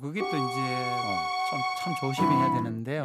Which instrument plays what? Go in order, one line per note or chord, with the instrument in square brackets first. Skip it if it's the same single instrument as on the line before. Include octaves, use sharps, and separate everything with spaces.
[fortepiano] G4 [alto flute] F#5 [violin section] C#6
[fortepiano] G2 C3 E3 [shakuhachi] B5